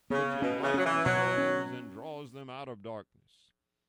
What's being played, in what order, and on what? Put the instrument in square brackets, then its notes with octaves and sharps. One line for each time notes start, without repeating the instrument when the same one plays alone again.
[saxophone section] C#3 [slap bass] B3
[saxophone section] B2 [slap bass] C#4
[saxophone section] C#3
[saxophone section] F#3 [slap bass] C#4
[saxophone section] E3
[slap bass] B2 [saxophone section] F#3
[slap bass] C#4